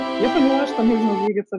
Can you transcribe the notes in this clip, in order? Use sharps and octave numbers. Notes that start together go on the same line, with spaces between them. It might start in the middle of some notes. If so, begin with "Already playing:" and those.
Already playing: C4 E4 G4
G5
D4 F#4 A4